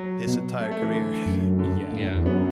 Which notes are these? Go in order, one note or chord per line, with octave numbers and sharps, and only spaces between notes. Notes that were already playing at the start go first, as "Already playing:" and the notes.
Already playing: F#3
B2
A3
A3
E3
D3
F#2
D3
A2
F#2
E2
F#2 B3